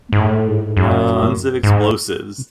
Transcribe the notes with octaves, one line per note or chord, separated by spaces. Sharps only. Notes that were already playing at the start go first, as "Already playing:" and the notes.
G#2
A2
G#2
F#2
G#2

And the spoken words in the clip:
tons of explosives.